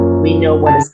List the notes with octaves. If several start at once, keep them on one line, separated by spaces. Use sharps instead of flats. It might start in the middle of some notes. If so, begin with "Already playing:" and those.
Already playing: F#2 F3 A#3 C#4
C#3 A5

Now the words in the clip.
we know what is